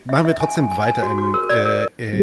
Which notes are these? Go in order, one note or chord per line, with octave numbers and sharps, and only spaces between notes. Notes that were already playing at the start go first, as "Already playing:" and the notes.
E5
E5
G#5
G#5
G#5
G#5
F#4
F#4
A#4
D5
A#4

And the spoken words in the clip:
machen wir trotzdem weiter im, äh, äh